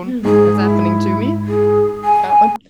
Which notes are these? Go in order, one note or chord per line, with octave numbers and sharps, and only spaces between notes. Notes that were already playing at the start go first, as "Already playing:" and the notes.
G#2 G#4
E4
G#4
G#5